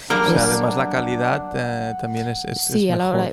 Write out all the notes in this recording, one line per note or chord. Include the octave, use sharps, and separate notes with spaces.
F#3 G3 A#3 D4 A#4 F#5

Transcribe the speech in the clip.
O sea, es- además la calidad eh, también es, es, Sí, es a la hora